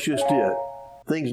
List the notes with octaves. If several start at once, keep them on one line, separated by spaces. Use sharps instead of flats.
C#5 E5 F5 G#5 A#5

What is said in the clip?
just it. Things